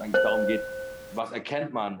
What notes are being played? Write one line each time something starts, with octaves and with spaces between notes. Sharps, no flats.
C5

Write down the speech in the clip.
eigentlich darum geht, was erkennt man?